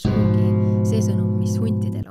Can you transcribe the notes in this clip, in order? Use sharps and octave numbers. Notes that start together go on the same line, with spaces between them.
G#2 B2 F3